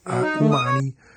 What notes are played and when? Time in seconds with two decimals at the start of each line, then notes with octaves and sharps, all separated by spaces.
0.07 F#3
0.22 D#4
0.40 A3
0.51 D#6
0.65 C#5